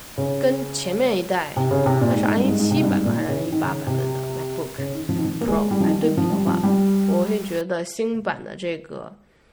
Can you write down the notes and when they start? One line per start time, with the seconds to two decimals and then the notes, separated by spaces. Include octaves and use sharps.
0.18 C#3
1.56 C3
1.71 C#3
1.86 C3
2.01 A#2
2.13 G#2
2.25 G#2
2.37 G2
2.48 G#2
2.60 G#2
2.71 C3
2.77 G#2
2.83 G2
2.94 G#2
3.05 A#2
3.17 D#3
3.28 C#3
3.40 D#3
3.52 D#3
3.63 C#3
3.87 C3
4.78 C#3
4.94 D#3
5.09 F3
5.18 D#3
5.24 F3
5.41 A#3
5.48 G#3
5.71 G3
5.80 F3
5.86 D#3
6.02 D#3
6.17 F3
6.32 G3
6.47 F3
6.63 G3